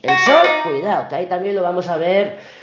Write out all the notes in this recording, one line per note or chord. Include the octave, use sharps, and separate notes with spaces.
F#4
D5
D#4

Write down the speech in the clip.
El Sol, cuidado, que ahí también lo vamos a ver